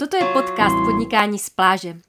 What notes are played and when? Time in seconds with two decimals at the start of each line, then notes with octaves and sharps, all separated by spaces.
0.21 F#3 F4
0.60 A1 E3 G3 C4 C6